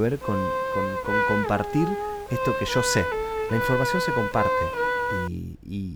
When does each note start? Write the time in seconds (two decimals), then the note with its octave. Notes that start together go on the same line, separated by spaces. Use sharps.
0.24 C5
1.06 B4
1.47 G#4
2.30 C5
2.71 B4
3.11 A4
3.53 B4
4.36 C5
4.77 B4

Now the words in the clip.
ver con, compartir esto que yo sé. La información se comparte y,